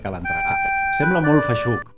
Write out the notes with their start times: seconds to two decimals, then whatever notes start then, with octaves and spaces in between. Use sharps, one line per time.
0.25 G5
1.02 B4
1.24 D5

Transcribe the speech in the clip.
cal entregar. Exacte. Sembla molt feixuc,